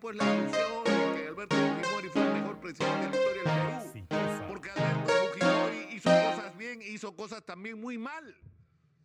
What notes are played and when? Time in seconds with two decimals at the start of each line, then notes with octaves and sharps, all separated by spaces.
0.20 C#3 G#3 D#4 C#5 F5
0.53 C5 D#5
0.85 F3 G#3 C#4 A#4 C#5
1.51 D#3 G#3 C#4 A#4 C#5
1.83 C5
2.15 D#3 G#3 C#4
2.80 D#3 G3 C#4 C5
3.13 C5
3.46 D#3 A#3 D#4
4.11 D#3 G#3 D#4
4.76 C3 D#3 G#3 D#4
5.08 A#4 C#5
5.41 F3 C4 D#4 C#5 F5
6.06 F3 C4 D#4 D#5 G5